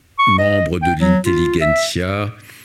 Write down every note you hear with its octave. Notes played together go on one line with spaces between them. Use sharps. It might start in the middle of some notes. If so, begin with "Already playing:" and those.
C#6
D#5
G5
F#3
F4
E5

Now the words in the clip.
membres de l'intelligentsia